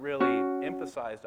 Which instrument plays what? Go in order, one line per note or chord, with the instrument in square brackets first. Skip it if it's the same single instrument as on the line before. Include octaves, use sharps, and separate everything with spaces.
[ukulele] C#4 F#4